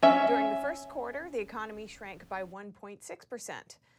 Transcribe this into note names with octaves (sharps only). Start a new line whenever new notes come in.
C#4 E5